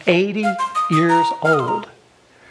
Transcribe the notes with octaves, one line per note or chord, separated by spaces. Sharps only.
F5
C6
D#6
D#6
A#5
F6
D#6
C6
A#5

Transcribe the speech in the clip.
80 years old.